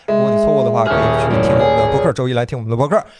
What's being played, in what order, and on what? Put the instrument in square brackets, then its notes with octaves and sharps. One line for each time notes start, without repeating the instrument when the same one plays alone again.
[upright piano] G#3 [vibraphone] E5
[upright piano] D#1 F6 [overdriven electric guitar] G#4 C#5
[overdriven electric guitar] F#2 A2 [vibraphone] C#5 D5
[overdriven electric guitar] G#4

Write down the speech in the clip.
如果你错过的话，可以去听我们的播客，周一来听我们的播客。